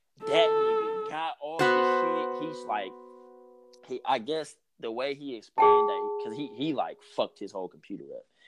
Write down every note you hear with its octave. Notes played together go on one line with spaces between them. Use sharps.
A4
B3 F#4 C5
G#4 G5 A5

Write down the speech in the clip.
that nigga got off the shit. He's like, he I guess the way he explained that because he he like fucked his whole computer up.